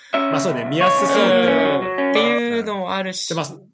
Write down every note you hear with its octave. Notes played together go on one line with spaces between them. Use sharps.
C#4 E5
B1
B2
B1
B2 C#5
C#4
A#3
A#3
C#4
F#3
F#3
C#4
C#3 D5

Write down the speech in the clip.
まあそうね、見やすそうっていうのはあるうんっていうのもあるし、じゃあまあ、じゃ